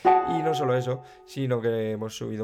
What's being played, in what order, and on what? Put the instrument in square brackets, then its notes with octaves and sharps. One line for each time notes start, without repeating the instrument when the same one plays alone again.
[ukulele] F#4 G#4 F#5 A5